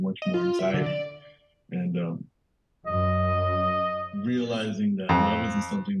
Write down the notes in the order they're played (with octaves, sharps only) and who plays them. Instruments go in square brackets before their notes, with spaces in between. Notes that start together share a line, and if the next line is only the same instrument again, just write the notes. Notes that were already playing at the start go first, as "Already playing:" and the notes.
[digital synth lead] D#5
F4
E5
D3
D5
[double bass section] F#2 [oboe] D#5
[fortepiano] F2